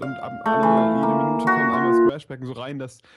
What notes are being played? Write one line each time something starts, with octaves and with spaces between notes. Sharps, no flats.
F5
A3
E3
F5
A#3
F#4
F4